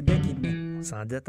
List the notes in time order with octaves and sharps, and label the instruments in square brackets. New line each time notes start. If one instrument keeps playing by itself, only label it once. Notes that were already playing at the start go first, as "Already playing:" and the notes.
[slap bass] F2 D3 F#3 G3
E3